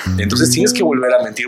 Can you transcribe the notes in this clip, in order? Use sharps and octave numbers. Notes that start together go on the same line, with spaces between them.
F#2
B2
B3
D#5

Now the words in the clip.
Entonces tienes que volver a mentir.